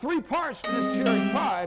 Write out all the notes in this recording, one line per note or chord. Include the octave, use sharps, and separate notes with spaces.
G3 G#3 C4 D#5
G4 E5